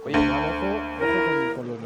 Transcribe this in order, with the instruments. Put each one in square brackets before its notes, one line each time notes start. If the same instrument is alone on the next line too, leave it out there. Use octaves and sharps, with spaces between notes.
[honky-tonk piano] D2
[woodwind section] E4 A#4